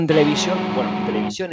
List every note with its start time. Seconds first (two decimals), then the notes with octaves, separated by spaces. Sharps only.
0.12 G#2 F#3